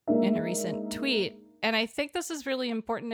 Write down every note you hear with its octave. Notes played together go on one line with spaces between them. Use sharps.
G#3 A#3 D4 D#4 E5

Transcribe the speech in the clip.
in a recent tweet and I think this is really important.